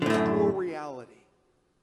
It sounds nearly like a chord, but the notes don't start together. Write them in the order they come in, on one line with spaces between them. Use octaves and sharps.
D3 A2 A3 F#2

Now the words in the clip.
this dual reality.